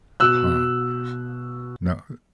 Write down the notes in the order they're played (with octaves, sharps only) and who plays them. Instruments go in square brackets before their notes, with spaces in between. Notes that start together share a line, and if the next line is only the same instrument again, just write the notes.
[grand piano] B2 E6 F#6